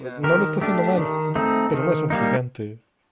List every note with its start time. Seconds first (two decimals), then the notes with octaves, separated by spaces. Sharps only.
0.24 D#3 G4 A#4
0.61 A3 D4 G4
0.98 D#3
1.35 A3 C4 D#4
1.74 D#3
2.10 G3 A#3 D#4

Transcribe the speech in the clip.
no lo está haciendo mal, pero no es un gigante.